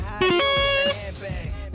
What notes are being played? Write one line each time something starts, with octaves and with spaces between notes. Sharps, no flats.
F#4
F4
C#5